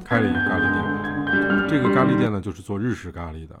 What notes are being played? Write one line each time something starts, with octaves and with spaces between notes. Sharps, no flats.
B3 G#6
G2
G6
G#3
G6
G#3
D3 G6
D3
G#6
D3
G6
G3
G3 F6
G3
G3 C6
D#3